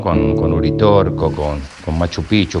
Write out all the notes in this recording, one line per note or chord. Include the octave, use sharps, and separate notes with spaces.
D2 A2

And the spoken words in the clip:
Con, con Uritorco, con, con, Machu Picchu.